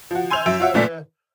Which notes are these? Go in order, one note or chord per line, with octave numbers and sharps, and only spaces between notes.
F3 F#4
G#5 C6 E6 G6 F7
F#2 F#3 E5 E6 D7
F4 F#4 C#5 E5 F#5
F#1 A#2 A3 D5 B6